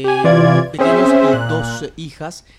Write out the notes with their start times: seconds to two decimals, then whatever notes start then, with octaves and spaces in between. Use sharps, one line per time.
0.04 G4 G#5
0.24 C3 E3 F4 D5 G#6
0.79 C4 C#4 G#4 C5 E5
1.32 A#2 F#6